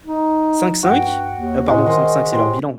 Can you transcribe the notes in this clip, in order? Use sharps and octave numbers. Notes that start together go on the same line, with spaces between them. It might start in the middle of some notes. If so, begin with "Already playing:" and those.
D#4
G2 F#4 G5
D#2
A2 G#3 C#5
D#3 G#4 C5 D#5
A2 G4 C5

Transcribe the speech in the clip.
5-5, euh, pardon, 5-5 c'est leur bilan.